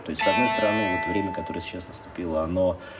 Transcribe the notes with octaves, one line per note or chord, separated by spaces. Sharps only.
E5 A5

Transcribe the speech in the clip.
То есть, с одной стороны, вот время, которое сейчас наступило, оно